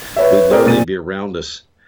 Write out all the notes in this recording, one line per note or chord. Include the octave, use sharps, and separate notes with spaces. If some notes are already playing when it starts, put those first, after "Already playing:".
B4 C#5 E5
C4 G#4 A#4 D5
A#2 A6 D#7